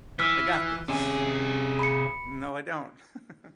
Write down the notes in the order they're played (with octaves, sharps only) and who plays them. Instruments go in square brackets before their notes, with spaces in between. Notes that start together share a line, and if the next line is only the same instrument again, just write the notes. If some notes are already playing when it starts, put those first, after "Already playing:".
[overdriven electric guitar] E3 [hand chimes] E6 F6 B6
[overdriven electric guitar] C3 G#4 [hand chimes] C#4
[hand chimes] B5 C#7